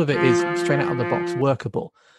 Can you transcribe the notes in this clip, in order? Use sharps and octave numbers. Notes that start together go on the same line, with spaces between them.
F3
F3
F3
F3